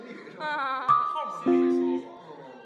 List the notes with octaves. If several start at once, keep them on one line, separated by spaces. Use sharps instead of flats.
D6 D#6
C4 F4